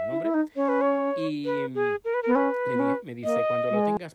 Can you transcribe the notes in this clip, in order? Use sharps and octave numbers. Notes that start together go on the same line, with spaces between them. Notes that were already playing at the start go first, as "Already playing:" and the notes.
Already playing: E5
E4
E4
D#4
C#4 C#5
B4
C#5
B4
G#4
A#4
B4
A#4
B3
C#4 B4
B3
C#4
A#3 D#5
G#3